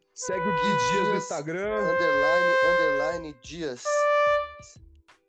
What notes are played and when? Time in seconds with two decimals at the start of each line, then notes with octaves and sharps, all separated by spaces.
0.24 B4
1.69 C5
3.87 D5